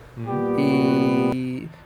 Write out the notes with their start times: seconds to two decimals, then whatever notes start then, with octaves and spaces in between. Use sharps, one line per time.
0.25 A#2 G3 B3 G4
0.68 F#4